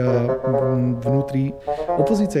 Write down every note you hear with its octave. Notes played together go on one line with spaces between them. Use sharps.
C3
B2
C3
C3
C#3
C3
C#3
D3
D#3
F3
C#3